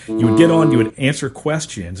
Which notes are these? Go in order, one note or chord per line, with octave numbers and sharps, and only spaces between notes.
A2
A2